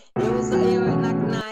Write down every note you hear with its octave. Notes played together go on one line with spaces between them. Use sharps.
C#2 B2 A3 F#4
A2 F#3 B3 F#4
E1 E2 B2 A3 C#4
C#3 F#3 C#4